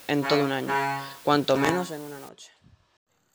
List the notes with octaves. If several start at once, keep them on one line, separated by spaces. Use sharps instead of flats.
C#3
C#3
C#3